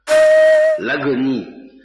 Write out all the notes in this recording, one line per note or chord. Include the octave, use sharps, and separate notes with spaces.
D#5